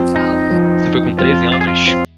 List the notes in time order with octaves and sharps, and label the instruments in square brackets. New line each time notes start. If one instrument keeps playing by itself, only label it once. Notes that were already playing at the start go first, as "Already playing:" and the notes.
Already playing: [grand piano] F2 F3 C4
[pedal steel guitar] D#4
[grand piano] F2 F3 C4
[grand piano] F2 F3 C4 [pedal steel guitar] F4
[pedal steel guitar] F4
G#4
F4
[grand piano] F3 C4 [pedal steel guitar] F4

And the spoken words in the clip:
e tal. Você foi com 13 anos?